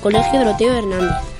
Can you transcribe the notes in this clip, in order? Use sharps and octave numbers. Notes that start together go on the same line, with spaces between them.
F4 G4 C5 A#5
C6
E5 F#5 G5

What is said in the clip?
colegio Doroteo Hernández.